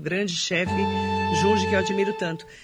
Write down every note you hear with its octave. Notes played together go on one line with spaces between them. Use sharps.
F#2 G3 A4 A5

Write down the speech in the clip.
grande chefe, Junge, que eu admiro tanto.